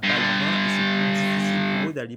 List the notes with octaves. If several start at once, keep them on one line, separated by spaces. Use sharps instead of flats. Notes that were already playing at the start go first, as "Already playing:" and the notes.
G2 D3